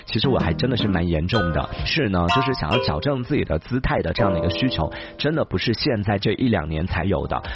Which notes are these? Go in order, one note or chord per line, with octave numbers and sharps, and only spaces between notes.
F#3
E2 D#3 G3 A#3
E2 G#3 C#4 D4
C5 D#6 F#6
F5 A#5 C6 D6 F6
G4 A#4 C5 B5 F7
E3 G3 G#3 A#3